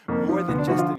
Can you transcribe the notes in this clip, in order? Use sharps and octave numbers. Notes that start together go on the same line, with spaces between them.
F2 A#3
F3
D2 B3
D4
D3 F3 F#4
F4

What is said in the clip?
more than just an